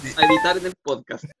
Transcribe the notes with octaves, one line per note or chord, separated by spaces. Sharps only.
G#5
C5
A5